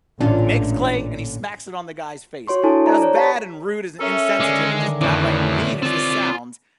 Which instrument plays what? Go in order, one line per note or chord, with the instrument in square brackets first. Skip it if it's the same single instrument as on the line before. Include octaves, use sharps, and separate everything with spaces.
[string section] A1 [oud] A#2 D3 F4 [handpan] C#4 D4
[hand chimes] F#4 C#5 C6 C#6
D4 E4 A4 G#5 A5
C5 D5 A#5
C5 C#5
G4 A5 C#6 B6
[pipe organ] C#4 A4 [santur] A#4 C#5 E5
[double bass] D3 D#3 [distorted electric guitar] G#3 [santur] D5 G#5
[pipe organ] F2 [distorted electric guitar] A2 E3 [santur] D4 C#5
[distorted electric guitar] C4 D5 [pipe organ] F4